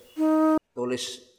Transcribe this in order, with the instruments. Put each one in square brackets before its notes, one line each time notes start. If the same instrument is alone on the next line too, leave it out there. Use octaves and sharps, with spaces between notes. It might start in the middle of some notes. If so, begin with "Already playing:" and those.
[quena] D#4